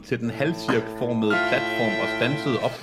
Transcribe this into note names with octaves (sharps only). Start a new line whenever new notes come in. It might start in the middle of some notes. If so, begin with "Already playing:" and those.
A2
F4 E5 G5 F6